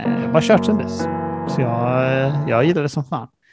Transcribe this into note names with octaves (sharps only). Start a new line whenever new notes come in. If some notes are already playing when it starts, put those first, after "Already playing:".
F#1 A#3
F#2
E3
F#1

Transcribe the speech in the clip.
jag har bara kört sedan dess. Så jag, eh, jag gillar det som fan.